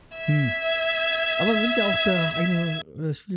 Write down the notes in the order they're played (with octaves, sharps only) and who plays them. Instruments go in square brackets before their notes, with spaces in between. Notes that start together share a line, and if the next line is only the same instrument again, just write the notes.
[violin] E5 G#6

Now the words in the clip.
hm. Aber sind ja auch der eine, äh,